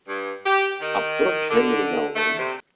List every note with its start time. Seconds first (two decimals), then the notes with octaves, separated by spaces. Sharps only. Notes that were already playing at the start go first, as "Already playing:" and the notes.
0.09 G2
0.45 G4
0.80 D#3
1.50 D3
2.16 A3
2.38 C3